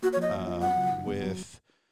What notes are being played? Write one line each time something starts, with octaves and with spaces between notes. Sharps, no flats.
A#3 F#4
C#5
F3 D#5
F2
F4
F#3 F#5
C#3
F#2
B3
F#3